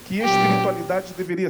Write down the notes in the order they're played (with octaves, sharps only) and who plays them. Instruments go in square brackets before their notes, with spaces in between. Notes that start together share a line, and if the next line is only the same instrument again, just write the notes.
[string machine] A#2 F#3 B3 D4 [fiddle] G4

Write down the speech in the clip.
que espiritualidade deveria